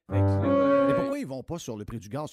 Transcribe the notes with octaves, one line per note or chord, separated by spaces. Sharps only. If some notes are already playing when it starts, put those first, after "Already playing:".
G2
C#4